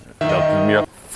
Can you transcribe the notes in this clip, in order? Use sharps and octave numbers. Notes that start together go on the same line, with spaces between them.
D#3 E5
D#5